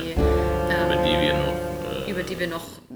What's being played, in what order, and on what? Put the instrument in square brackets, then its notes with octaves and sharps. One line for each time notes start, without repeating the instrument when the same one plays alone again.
[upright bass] C#2 F4 [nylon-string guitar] G2 D3 F#3 [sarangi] F3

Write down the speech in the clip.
die über die wir noch äh, über die wir noch,